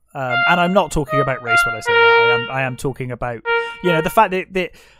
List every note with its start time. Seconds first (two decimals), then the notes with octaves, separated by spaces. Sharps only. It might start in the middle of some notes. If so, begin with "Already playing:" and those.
0.30 F5
1.09 D#5
1.48 F5
1.87 A#4
3.46 A#4
3.85 A#4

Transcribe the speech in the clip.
Um, and I'm not talking about race when I say that. I am I am talking about you know the fact that the